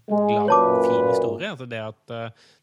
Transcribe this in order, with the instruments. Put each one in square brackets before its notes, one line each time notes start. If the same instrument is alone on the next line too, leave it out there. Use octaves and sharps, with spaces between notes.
[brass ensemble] G#3
[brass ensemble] F#2 A#2 [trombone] B4 [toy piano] C#5 A5 D6